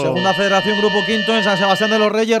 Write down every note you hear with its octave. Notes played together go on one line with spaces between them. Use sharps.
D5 D#5 A#5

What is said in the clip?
Segunda Federación Grupo Quinto en San Sebastián de los Reyes.